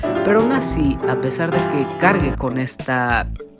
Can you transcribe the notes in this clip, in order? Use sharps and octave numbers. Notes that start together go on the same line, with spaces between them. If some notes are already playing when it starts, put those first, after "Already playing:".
A2 F#3 D4 E4
F4 G4
G4 A4
G#4 A#4
F2 C3 E3
C2 B2 G3 G4 A4
G2 E3 G3 F4 G4
G2 D3 F3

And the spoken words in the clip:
pero aún así, a pesar de que cargue con esta